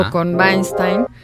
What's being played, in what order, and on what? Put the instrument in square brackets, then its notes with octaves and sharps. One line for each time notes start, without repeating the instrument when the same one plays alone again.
[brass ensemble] C#2 F#2 C3
G4 G#4 C5 D5 D#5 F5